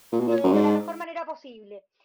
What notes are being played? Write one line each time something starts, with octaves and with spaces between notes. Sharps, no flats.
A#2
B2
A#2
F#2
G#2